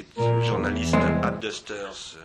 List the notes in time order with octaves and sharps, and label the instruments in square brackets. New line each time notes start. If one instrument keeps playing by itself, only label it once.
[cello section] A#2 [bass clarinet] A#4
[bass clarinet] E2 [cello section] E3
[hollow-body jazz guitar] C2 G#3 C4